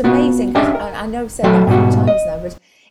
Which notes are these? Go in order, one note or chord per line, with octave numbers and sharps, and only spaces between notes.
B3 F4 F#4
C#4 D4 G4 D#5 E5 G5
A#4
F#3 A3 F#4 A4 G5 C6
G#2 B2 G3 F#4
D#5